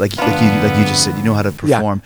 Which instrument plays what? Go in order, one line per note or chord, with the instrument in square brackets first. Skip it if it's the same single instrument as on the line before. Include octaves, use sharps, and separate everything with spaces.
[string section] F2 G#2 D3 [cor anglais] B3 [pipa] D4 F4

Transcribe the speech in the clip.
Like like you like you just said, you know how to perform.